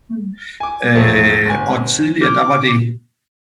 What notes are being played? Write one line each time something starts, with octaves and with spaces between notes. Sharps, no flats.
G#5 D6
E1 F3 A3
G1 G#5
D6 F6 G6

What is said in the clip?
Mm. Øh, og tidligere, der var det,